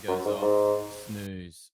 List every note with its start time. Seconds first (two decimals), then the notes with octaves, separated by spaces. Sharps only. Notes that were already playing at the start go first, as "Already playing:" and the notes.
0.08 F#2
0.25 G#2
0.42 G#2